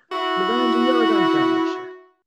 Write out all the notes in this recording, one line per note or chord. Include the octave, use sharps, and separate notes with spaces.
E4 F#4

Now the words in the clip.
رنج یه آدم کم بشه.